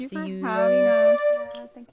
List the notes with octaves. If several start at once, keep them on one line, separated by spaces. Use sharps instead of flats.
D5